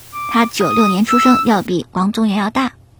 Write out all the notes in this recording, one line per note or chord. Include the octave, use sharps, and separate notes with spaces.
D6
D#6
E6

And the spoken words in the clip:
他九六年出生，要比王宗源要大。